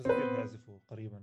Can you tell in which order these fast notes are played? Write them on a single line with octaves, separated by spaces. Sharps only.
C4 B4 B3